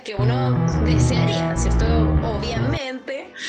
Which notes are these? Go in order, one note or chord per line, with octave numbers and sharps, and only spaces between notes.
B2
E3
D#2
B2
E3
A#1
D#2
C#2
A#2